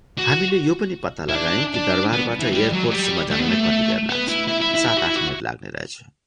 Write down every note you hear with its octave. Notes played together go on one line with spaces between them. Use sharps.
F#4
E4
D4
D4
B3
E3
G3
F#3
F#3
G3
A3
B3
A3
B3
E4
E4
E4
E4
E4
F#4
E4
F#4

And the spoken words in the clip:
हामीले यो पनि पत्ता लगायौं कि दरबारबाट एयरपोर्टसम्म जानलाई कति बेर लाग्छ? सात आठ मिनट लाग्ने रहेछ।